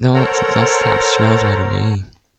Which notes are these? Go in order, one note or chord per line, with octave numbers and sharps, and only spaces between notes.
A4 A#4 C5 C#5 F#5 A#5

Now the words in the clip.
Não, não se sabe, se tiver uns barulhos aí,